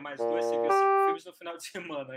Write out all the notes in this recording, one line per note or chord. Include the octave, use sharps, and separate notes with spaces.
A#2
G4